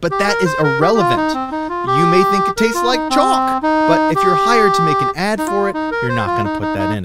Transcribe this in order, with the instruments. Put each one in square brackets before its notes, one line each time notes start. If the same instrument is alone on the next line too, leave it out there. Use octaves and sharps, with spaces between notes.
[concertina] G4
A#4
C5
A#4
G4
G4
F4
D#4
C4
D#4
F4
G4
A#4
F4
D#4
C4
D#4
G4
D#4
F4
D#4
A#4
C5
F4
D#4
D#4
D#4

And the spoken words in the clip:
but that is irrelevant. You may think it tastes like chalk, but if you're hired to make an ad for it, you're not going to put that in